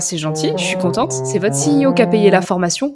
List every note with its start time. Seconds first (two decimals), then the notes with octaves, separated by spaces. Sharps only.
0.23 D#3
0.53 F#3
0.60 F3
0.67 F#3
0.83 C3
1.00 C3
1.43 C#3
1.62 D#3
1.83 F3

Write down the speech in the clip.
c'est gentil, je suis contente. C'est votre CEO qui a payé la formation.